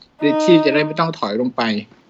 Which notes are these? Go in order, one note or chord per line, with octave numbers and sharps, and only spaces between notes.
D#4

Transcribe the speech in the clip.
ดิชี่จะได้ไม่ต้องถอยลงไป